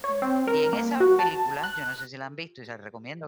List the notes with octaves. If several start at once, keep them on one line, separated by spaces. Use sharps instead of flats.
C#5
C4
A#4
A#3
F#4
A5
F#6